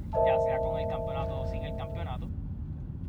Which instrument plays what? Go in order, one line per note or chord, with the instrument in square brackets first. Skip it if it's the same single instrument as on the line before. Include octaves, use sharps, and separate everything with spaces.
[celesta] A#4 C5 D#5 E5 A5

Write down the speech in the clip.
ya sea con el campeonato o sin el campeonato.